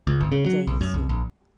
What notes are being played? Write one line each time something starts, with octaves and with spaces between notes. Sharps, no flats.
C#2
G1
C#3
F#3
B1
F#2
C2
A#1